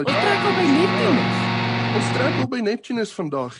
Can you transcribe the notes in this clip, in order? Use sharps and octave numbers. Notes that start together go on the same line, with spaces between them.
A#2 F#3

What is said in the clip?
Ja, ons ja, trek al by Neptunus. Ja. Ons trek al by Neptunus vandag.